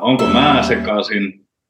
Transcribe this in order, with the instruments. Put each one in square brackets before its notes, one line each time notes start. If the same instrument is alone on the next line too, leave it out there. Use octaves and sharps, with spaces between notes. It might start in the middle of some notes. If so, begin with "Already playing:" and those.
[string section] E2 G3 C#4 [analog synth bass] A#3 [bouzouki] E5